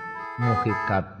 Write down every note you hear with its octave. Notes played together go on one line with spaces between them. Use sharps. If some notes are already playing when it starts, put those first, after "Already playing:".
Already playing: A4
E4 G#4
B3 G#4
E4 G#4 A4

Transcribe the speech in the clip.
muhikat